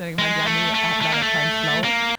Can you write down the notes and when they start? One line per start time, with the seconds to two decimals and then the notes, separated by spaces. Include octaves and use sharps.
0.19 G#3
0.46 A3
0.74 A3
1.01 A3
1.12 A#3
1.22 A3
1.84 A#3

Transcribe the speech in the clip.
er gemeint, ja, nee, er hat leider keinen Schlauch.